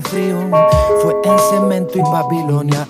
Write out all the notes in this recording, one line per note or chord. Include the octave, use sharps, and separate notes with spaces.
G#4
D#5 A5 C#6
G#4
D#5 A5 C#6
B4
F#5 B5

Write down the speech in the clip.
frío. Fue en cemento y Babilonia